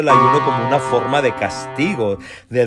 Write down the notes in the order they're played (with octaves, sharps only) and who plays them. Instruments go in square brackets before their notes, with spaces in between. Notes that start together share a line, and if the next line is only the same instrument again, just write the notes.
[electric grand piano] C3 A#5 [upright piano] C#6 D6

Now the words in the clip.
el ayuno como una forma de castigo, de